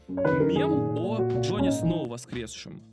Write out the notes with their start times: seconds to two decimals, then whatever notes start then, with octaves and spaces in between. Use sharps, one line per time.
0.09 F#2
0.17 C#5
0.25 D#3 B4
0.40 F#2 A#4
0.55 D#3 G#4
0.71 A#2
0.87 A#2
1.03 A#2
1.18 A#2 F#4
1.35 A#2
1.50 A#2
1.59 C#4
1.66 G#2 D#4
1.83 E3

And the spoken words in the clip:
мем о Джоне Сноу воскресшем.